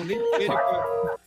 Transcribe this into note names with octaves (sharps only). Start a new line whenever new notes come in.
A#4
C#5 E5 F5 B5 D6 D#6
A#4